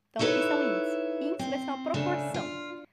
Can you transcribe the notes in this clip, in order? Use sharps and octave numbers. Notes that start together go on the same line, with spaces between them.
D#4 E4 A4 B4 C#5
C4
C#3 A3 D4
F4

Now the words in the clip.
Então, isso é um índice. Índice vai ser uma proporção.